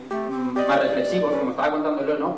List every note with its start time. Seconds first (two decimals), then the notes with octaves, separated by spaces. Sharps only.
0.11 A3 G4
0.31 C4
0.56 G4 D5 D#5
1.33 C#4 A4 B4